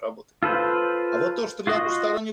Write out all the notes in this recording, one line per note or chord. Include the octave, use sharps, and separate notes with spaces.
F4 A4 B4 C5
F4 F#4 D#5